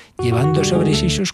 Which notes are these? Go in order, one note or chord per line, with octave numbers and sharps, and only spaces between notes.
F#2 F#4
F#4
D3
F#4
D3 G3 G4
D3 G#3 G#4
D2 A3 A4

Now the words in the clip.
llevando sobre sí sus